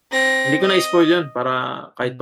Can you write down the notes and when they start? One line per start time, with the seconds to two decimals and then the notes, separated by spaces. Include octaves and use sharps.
0.12 C4 A#6
0.62 D#5